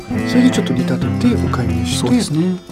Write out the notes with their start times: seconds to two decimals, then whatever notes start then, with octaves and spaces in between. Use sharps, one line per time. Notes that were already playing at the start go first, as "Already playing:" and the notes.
0.10 A2 B3
0.33 F3
0.55 F3
0.79 F3
1.01 G2 C3
1.24 C3
1.31 F2
1.46 C3
1.61 F2
1.69 B3
1.91 F2 C3